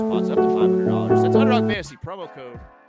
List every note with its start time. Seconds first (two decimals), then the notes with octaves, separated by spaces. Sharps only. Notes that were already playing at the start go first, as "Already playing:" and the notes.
Already playing: A3
0.13 F#3
0.36 A3 F#4
0.61 F#3
0.86 A2
1.09 A2 F#4
1.34 A3